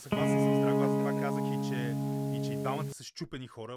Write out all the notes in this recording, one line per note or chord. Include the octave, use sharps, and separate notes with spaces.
C#3 G#3